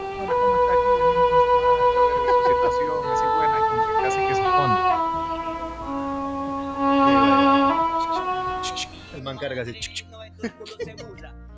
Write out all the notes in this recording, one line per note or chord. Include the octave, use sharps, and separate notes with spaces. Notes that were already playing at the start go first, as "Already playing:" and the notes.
Already playing: G4
B4
A4
G4
F#4
E4
C#4
C#4
E4
F#4